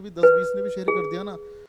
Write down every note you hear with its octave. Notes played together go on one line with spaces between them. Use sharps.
B4
G#4